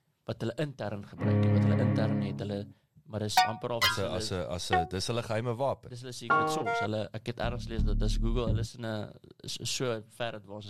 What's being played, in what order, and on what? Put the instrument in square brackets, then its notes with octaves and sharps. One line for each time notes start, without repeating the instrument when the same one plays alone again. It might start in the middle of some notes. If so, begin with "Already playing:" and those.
[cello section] G#2 C#3
[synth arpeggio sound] F#5 A#5 D6 D#7
B5 C6 D#6 F6 G6 G#6
F#4
[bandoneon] D#3 [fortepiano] C#6 F6
[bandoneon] A#4 F5
[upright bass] D1
D1
A1 G2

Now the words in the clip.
wat hulle intern gebruik en wat hulle intern het hulle maar dis amper al as 'n as 'n as 'n dis hulle geheime wapen. Dis hulle secret source. Hulle ek het ergens gelees dat as Google hulle is in 'n so ver advanced